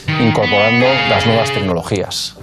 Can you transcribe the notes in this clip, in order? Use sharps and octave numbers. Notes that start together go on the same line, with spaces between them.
D#3
B3
G#4 F5